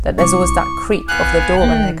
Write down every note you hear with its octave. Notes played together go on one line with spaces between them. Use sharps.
C3 G3 C4 E4 C#6 D6
B3 F5 G#5 F#6
G5 F#6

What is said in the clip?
That there's always that creak of the door when they Mm.